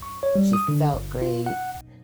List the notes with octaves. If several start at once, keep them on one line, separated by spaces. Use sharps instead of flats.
C#6
C#5
G3
D#6
D3
G1
F4
F#5